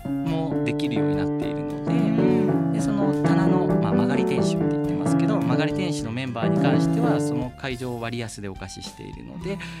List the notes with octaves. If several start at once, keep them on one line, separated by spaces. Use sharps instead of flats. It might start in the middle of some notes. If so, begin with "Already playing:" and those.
C#3
D3
D3
D3
C#3 E3
D3 F#3
C#3 E3
C#3
D3
C#3 E3
D3 F#3
E3 G3
G3 B3
F#3 A3
E3 G3
D3
C#3 E3
D3
E3 G3
C#3
D3
C#3 E3
D3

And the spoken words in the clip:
もできるようになっているので。うん。でその棚の、まあ、曲がり店主って言ってますけど、曲がり店主のメンバーに関してはその会場を割安でお貸ししているので、